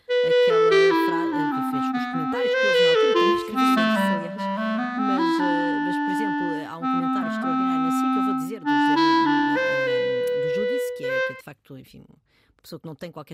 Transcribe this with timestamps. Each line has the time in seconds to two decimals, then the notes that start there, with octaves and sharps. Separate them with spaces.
0.10 B4
0.30 B4
0.50 A4
0.71 G4
0.91 E4
1.11 E4
1.32 D4
1.52 C4
1.72 C4
1.93 B3
2.14 C4
2.34 B4
2.54 C5
2.74 B4
2.95 A4
3.15 F4
3.56 C4
3.77 A3
3.97 G3
4.37 G3
4.57 A3
4.78 B3
4.99 C4
5.18 E4
5.39 D4
6.82 C4
7.02 C4
7.22 A3
7.43 C4
8.65 D4
8.96 E4
9.26 D4
9.56 C5
9.87 B4
11.03 B4
11.09 C5